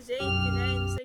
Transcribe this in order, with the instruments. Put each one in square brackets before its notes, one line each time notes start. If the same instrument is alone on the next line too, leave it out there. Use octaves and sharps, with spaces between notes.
[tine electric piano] B1 F#2 G4 [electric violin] F6